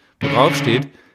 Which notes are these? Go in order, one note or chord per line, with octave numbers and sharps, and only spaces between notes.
D3 C#4